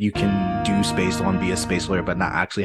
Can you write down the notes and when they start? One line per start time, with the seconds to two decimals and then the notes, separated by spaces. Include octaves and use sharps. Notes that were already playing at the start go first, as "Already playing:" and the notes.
0.15 G#1 D#2 D#3 A#3 D#4 F4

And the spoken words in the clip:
you can do space law and be a space lawyer but not actually